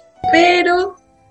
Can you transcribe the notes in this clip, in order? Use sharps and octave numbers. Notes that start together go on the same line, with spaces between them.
A#4 C5 D#5 F#5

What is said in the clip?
Pero